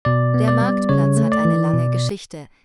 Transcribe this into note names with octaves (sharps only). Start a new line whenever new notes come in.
B2 D5
B3
D5
G3
C#3 C#5
A3
D5
E3
B2